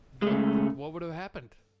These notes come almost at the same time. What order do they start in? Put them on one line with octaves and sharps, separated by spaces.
G#3 A3 C#3